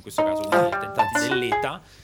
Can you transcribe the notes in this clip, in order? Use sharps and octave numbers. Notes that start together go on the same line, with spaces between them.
D#4
F3
G3
A5
D4
F#4
G#4